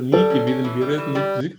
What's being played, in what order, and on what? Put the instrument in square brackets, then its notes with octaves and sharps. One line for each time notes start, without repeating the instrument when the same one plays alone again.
[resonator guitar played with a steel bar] G3 [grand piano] A4
[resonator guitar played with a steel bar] C#4
C#4
E3
G3
E3
G3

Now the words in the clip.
nie gewesen wärst, nie Physik